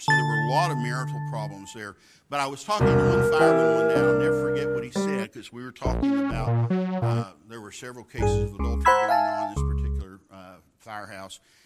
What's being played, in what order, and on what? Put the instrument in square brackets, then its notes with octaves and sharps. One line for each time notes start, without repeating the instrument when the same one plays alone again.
[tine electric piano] D3 [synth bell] A5 A6
[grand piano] E1 C2 [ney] A#4
[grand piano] E3 E4 G4
C2 D4
G3
[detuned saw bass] A#1
C#4
F1
A#2
F#3
A#2
[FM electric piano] A1 G2 G#4
C#2 C#3
C5 F#5 A#5 B5 E6 G#6
E5 F5 G#5 A5
C#2